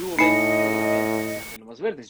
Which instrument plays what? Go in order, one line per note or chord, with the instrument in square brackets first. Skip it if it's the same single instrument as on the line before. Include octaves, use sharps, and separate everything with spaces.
[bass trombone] A2 [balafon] D#4 G#5 [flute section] D#5 [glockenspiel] C#7